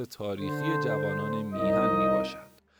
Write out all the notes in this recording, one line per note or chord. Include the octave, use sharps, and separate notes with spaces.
D3 C5
C2 A#2 D#4 D#5